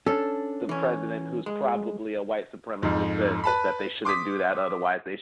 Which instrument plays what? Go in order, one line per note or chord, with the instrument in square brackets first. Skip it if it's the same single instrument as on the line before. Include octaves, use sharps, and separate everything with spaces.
[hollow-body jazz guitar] C#4 D4 [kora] A4
[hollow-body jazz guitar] E3 C#4
G#3
[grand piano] F2 G#2
B4 A5 B5
C6 D6 D#6 B6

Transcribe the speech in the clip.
the president, who's probably a white supremacist, says that they shouldn't do that, otherwise they